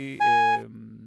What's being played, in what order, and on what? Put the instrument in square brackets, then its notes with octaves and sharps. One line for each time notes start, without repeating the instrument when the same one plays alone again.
[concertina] G#5